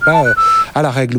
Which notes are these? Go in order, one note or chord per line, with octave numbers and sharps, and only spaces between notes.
F6
A5
F#6
E6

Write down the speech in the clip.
pas à la règle.